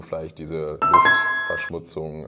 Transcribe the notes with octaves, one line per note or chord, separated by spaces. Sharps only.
E6
C6
G#6